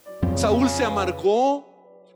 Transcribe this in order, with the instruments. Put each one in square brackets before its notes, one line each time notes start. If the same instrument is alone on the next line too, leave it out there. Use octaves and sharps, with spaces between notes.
[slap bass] F2 F3 C4 [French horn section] C#3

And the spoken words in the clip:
Saúl se amargó,